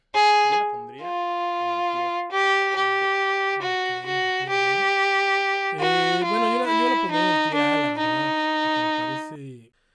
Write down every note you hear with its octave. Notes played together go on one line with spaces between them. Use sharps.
G#4
F4
G4
G4
F#4
F#4
G4
F#4
F4
E4
D#4
D4
D#4